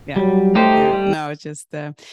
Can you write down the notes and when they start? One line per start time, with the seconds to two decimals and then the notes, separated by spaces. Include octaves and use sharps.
0.16 F#3 G3
0.54 A3 D#4 G4 C5
0.93 G3